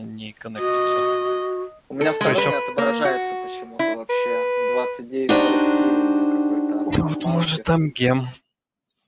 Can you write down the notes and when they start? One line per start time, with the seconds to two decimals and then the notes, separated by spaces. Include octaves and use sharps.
0.58 F#4 D#5
2.01 A4
2.21 G#3
2.38 B4
2.78 A#3
3.05 F#4
3.79 E4
4.09 B4
5.29 D4 D#4 F#4 G4 C5